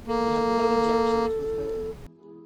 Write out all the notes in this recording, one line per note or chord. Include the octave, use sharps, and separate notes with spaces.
A#3 A4